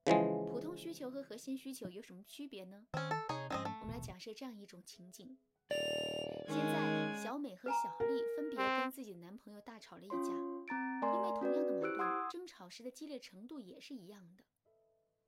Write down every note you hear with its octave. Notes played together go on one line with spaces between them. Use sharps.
C#3 E3 F3 G#3
D#3 C4 C#4
A4
C3 D#4 G#4 C#5
G#2 F3 G#3 C4 C#4 D#5
A3
D#1 A1 B2
D#1 D5 F7
D#3 G#3 C#4 G#5
B4 G#5 A#5
A#4
C4
C#4 F4 C#5 C6
C4 A#5 A6 D7
A3 A#4 D5 G#5 A#5 C6
C#4 F#4 B4 D5
E4 G4 C5 E6 F#6 D7
F#5 C6 D#6 E6 G#6